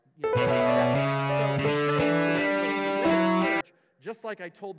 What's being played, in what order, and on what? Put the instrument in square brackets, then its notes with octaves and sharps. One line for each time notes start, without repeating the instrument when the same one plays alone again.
[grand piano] A4
B4
[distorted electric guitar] B2
[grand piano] C#5
[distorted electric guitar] B2 [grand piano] E5
[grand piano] E5
D5
C#5
D5
[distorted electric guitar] C#3 [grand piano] E5
[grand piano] D5
[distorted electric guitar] C#3
[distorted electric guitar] D3 [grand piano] A4
[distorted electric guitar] E3 [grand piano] D4
[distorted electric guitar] G3
[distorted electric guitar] F#3 [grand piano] E4
[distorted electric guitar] G3